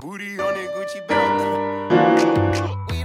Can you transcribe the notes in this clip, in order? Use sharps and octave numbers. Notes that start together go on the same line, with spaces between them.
D5
G2 D4 A#4 B6
E3 F3 A#3 D4 F4 F#4